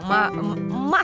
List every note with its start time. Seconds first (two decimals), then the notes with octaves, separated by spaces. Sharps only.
0.11 F#2 G4
0.34 E3
0.57 G3